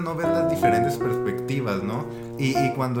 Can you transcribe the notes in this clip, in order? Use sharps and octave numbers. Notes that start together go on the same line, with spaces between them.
G2 E4
F#2
F2
F#2
F4
A#2
B2 F#4
A#2
F4